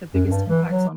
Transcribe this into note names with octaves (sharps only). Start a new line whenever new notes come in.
F#2
F#2
G2
E3
F#3